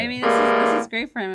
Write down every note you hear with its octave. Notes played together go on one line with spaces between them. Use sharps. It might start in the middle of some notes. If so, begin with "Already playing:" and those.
A2 E3 G3 G#3 A#3